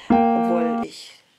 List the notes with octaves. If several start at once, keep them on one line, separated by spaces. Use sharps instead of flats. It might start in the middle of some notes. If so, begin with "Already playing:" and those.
A#3 G5